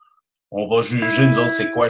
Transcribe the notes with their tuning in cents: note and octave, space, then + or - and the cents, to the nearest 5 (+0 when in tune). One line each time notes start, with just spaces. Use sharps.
E4 -5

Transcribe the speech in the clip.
on va juger, nous autres, c'est quoi